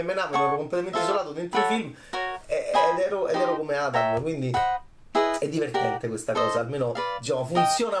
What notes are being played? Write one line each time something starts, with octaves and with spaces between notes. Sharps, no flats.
C#5 F#5 A5 C#6
F4 A4 C5 E5
A4 C#5 F#5 B5
F#4 A#4 C#5
C5 D#5 G#5 B5
D#4 G4 C5 D#5
C#5 E5 G5 A#5
C5 D#5 F#5 B5
E4 G#4 B4 D#5
G4 A#4 D5 F#5
A4 C5 D#5
B4 D5 F5
A#4 D#5 G5